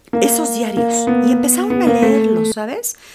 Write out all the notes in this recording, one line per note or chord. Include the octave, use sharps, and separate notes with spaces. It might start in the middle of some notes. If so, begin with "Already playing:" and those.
A#3
A#3
B3
B3
A#3
A3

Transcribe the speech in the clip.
esos diarios y empezaron a leerlos, ¿sabes?